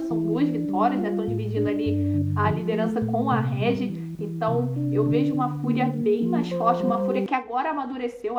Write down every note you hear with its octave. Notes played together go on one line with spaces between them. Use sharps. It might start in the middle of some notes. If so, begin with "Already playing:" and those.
Already playing: E4
E3
D4
G3
F4
A2
D4
G2
D3
F3
A3
A#2
C3
G3
E3
E3
C3
D4
D3
D3
A#3
A#3
F3
C5
G3
G4